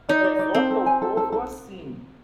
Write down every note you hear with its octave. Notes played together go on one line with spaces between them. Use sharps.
D#4 D5
D5
D5
C4 A4
A4
G#5
A4
A4
A4